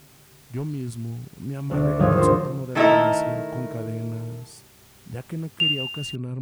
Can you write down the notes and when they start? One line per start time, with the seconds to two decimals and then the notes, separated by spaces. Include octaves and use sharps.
1.71 D2 D4 D5
1.99 D#2 G#2 F3 D#6 G#6
2.17 D4 A#4 C5
2.75 D#3 A3 E4 G4 A#4 D#5
5.60 F7